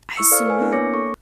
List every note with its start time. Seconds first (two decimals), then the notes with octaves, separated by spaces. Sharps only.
0.16 E4 C#6 E6 C#7
0.31 A4 C5 D5 F5 F6
0.46 A#4 B4 G#5
0.59 B3 C4 D4 E4 A#4
0.72 A#3 C#5 D6 A#6 C#7
0.94 A4 C#6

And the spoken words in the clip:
أحس إنه